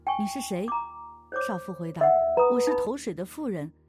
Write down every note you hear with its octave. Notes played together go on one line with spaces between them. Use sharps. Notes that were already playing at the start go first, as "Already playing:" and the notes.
G5 G#5 C#6
A#5 D6
C5 C#5 D6
D#5 E5 F#5
B4 A#5 D#6
D#4 B5